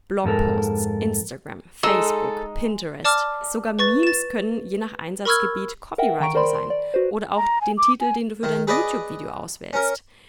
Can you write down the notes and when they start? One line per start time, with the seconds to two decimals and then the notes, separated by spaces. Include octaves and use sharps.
0.24 F2 G#2 A4 A#4
1.83 G#3 D#4 A4 E6
3.04 D5 A5 D6 F6
3.79 B4 C#6 A6
4.03 A6 E7
5.25 A#4 B5 C#6 E6 F6 G#6
5.98 A#4 E5 F#5 G5
6.20 D#3 G5 A#5 C#6 D7
6.35 A#4 C5 D5 B5 C6
6.55 C6
6.70 D5
6.94 F#4 B4 C5
7.36 A#5
7.61 G#5
7.78 D6
8.00 G#5
8.43 D#3
8.67 G#4 B4 D5 D#5
9.73 C#4 A#4